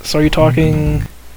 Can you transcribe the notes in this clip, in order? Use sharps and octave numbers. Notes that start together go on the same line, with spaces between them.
D#3
B2
D#2 A#2
F2
A1 E3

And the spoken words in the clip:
So are you talking